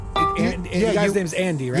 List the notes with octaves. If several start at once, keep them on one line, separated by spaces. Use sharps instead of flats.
G4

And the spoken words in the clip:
it, You- and, and yeah, the guy's you- name's Andy, right?